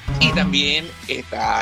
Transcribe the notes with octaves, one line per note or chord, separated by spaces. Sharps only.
C#3
D#3
F#3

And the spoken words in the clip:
Y también está